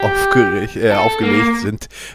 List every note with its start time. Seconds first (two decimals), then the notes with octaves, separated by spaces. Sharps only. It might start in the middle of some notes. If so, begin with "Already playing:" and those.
Already playing: G4
0.92 A4
1.23 A#3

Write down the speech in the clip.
aufgeregt, äh, aufgelegt sind